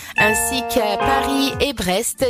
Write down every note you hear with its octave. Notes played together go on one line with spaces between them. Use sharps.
A#3 A5
B3 G#4 C5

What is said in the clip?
ainsi qu'à Paris et Brest.